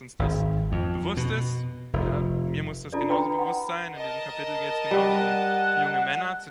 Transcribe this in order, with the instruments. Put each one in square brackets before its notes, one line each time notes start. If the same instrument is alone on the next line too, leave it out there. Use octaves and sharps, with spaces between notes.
[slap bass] G#1
F2
B2
F1
[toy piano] D4 E4 F4 A4 D5
B4 G5 A#5 B5
F#5 B5
[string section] A#4 D#5 A5
[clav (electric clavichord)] G3 [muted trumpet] F#5